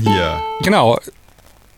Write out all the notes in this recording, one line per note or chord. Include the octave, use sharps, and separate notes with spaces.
A4